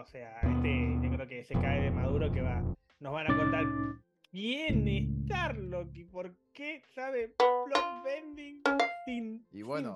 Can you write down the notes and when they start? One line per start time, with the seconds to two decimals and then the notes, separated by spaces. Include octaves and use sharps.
0.43 D#2 B2 B3
1.54 D#1 F2 B2
3.28 C2 A2 C#4 D#4 D6 A6
4.69 C#2 A2
7.40 B3
7.75 F4
8.66 C#4
8.80 F5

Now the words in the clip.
O sea, este yo creo que se cae de maduro que va. Nos van a contar quién es Tarlock y por qué sabe Bloodbending sin, Y bueno.